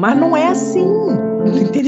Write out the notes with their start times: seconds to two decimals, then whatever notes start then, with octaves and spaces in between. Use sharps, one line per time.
0.06 A#3
0.14 C#3 C4
0.45 A3
0.77 F3
1.08 A3
1.40 F3